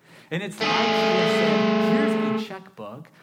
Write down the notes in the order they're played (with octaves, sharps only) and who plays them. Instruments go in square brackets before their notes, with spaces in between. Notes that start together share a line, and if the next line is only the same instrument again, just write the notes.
[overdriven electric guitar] A3 G#4